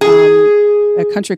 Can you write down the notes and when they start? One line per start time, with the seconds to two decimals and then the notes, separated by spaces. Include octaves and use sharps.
0.01 G#4